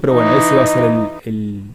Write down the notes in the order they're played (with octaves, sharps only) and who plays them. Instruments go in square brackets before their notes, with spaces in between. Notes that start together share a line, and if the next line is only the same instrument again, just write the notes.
[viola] E3 D#4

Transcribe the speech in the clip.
pero bueno, ese va a ser el, el-